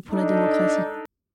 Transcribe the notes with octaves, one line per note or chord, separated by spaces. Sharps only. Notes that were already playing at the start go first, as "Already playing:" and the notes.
D4 D#4 A4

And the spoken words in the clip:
pour la démocratie.